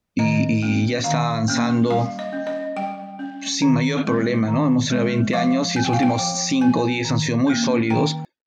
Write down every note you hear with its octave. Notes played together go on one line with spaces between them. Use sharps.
D#3 D#5
A#3 C#4
D#3 F5
A#3 C#4
G3 F5
D#5
C#4
D#5
G3 G5
C#4
D#3
G#3 C4
D#3
G#3 C4
F3 F5
C4 G#5
G5
F5
G5
F3 G5
C4 G#5
D#3
A#3 C#4
D#3 G5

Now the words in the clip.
y, ya está avanzando sin mayor problema, ¿no? Hemos tenido 20 años y los últimos 5 o 10 han sido muy sólidos,